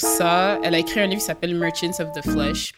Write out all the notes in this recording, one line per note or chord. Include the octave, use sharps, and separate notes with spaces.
E4 A4 F5 G#5 A#5 D#6
D5 A5
A#1 G3 A#3 D#4 D#6 G6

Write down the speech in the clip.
ça. Elle a écrit un livre qui s'appelle Merchants of the Flesh.